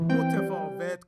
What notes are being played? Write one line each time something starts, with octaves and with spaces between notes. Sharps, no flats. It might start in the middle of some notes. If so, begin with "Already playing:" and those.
Already playing: E3
C4 G5
G3
G3